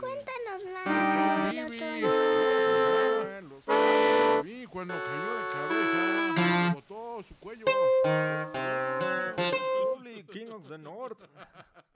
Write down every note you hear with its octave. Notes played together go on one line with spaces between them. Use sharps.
G3 D4 D#4 G5
C4 A4
A3 D4 B4
F#4 A4 C#5
E4
F3 D4 A5
C5
D#3
C3
F#3
F3
C5